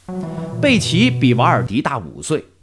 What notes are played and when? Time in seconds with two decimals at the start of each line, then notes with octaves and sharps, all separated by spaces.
0.09 F#3
0.23 E3
0.38 E3
0.53 A#2
0.67 F#2
0.78 C#3
0.82 B2